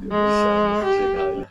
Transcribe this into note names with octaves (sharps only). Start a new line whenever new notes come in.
G#3
G4